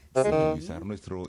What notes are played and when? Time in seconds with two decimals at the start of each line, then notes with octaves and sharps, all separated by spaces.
0.16 C3
0.24 G#3
0.32 D#3